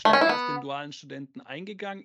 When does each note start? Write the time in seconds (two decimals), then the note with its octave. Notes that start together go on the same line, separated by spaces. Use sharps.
0.05 A3
0.13 C#4
0.21 E4
0.29 B3